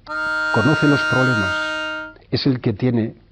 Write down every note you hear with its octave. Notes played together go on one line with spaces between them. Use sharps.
D#4 F6